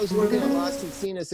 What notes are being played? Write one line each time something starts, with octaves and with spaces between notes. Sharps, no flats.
F#3
G#3
B3
C#4